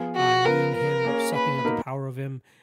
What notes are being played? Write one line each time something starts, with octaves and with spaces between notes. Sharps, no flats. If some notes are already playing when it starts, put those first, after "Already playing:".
Already playing: F3 B3 F4 G#4
F#4
F3 B3 F4 A#4 B4
A#4
A#3 C#4 G#4
B4
B2 A#3 D#4 A#4